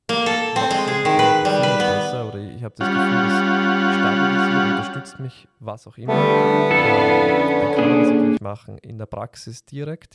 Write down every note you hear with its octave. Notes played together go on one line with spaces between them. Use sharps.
A#3
A4
C4
G#3
G#4
D#3
B4
G3
B4
B3
G3 C#4 F4 F#5
D3 E3 G3 A3 B3
F2 D3 E4 A4 F5
C#4
A#3 D4 G#4